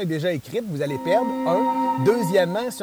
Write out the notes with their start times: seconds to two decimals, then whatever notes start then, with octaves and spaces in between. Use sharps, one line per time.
0.88 C4 A#5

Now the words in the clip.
est déjà écrite, vous allez perdre, un. Deuxièmement, si